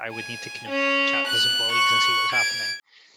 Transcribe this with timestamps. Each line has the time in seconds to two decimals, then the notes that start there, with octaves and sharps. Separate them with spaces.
0.13 G#5
0.69 C#4
1.27 F#6
1.69 C#6 F#6
2.32 G#6 D7